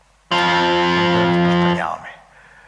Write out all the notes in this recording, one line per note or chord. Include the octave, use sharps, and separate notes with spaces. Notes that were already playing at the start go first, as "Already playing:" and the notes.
F2 F3